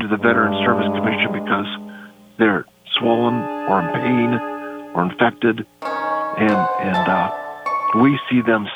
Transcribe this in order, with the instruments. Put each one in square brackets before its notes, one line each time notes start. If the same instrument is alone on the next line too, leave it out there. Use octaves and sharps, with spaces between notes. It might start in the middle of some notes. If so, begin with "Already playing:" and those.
[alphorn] G2 [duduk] G#3
[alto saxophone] D4 [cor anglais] G#4 [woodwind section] A5
[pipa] D#3 C#4
C5 F#5
D3 E5 A5
C#6